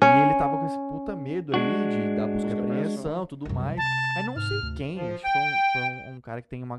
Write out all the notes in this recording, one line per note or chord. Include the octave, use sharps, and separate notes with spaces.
C#4
G#3 D4 F#4
C2 F#2
C3 A5
G#2 F6
D2
F3
G5